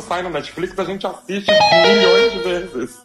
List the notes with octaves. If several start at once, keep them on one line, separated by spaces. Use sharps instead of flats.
D#5
G#5
E5
A#4